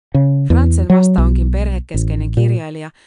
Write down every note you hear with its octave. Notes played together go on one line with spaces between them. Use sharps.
C#3
E2
F#3
B1
A1
A#2